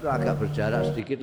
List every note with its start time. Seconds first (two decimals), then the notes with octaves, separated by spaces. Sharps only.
0.11 D3 D#3 F#3 A#3
0.69 D#3 F#3 A#3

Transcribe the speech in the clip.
itu agak berjarak sedikit